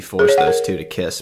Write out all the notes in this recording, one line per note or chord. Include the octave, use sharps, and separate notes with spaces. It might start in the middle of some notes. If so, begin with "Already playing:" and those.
G#4
C#5
F#5
A#4